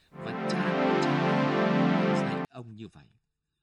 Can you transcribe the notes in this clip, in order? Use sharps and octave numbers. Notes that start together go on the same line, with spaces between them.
D3 F3 G3 A3 C4